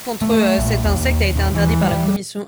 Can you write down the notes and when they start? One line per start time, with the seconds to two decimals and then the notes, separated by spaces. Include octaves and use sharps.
0.22 A3
0.59 A#1
0.84 D#2
1.36 D#1
1.55 E3
1.82 G3